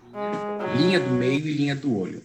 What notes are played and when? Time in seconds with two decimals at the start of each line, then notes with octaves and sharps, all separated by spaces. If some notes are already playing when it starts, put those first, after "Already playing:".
0.15 G#3
0.60 F#3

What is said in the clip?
linha, linha do meio e linha do olho.